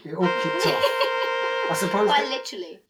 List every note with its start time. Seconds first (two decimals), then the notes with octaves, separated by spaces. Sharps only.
0.21 A#4 C5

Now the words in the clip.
It all kicked off. I suppose, Quite that, literally.